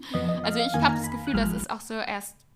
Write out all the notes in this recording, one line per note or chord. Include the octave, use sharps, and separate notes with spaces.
F2 F3 B3 D#5
D#5
F5
F5
F2 D#3 A#3 G#5
A#5
B5
F#6
G#1 G#2 F3 G#3 F6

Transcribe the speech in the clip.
Ja. Also ich habe das Gefühl, das ist auch so erst